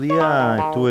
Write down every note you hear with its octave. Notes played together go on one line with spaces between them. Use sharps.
C#5
D#3 D#5
D#3
D#3